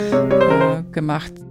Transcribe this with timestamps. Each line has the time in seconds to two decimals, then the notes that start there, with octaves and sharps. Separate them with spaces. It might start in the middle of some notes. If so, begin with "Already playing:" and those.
Already playing: G#3
0.12 C3 C#5
0.31 G3 C#5
0.41 C5
0.50 C#3 A#4
0.61 C5